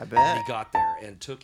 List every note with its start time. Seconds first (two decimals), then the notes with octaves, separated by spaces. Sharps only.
0.16 A#5
0.75 A5